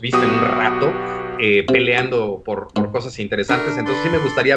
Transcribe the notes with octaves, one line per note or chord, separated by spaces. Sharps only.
B1 B3 F#4 G4 D#6
C3
F#4
G#2
A3 D4 A4 A#4
D3 A4 B4 D5 C6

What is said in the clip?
visto en un rato, eh, peleando por, cosas interesantes. Entonces sí me gustaría